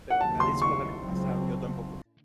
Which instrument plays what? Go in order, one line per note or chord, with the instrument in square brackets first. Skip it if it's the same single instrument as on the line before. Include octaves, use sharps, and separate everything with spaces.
[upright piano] F#5
[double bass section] D#2 C#3 F#3 [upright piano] A5
[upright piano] C6
C#6
[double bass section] C#2 C#3 F#3 C4